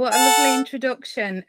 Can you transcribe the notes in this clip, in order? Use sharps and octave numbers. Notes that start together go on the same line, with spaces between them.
A4 F#5 A5